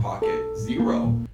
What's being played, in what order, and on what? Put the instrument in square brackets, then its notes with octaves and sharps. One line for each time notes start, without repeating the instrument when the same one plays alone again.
[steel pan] A4
A#3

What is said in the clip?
pocket? Zero.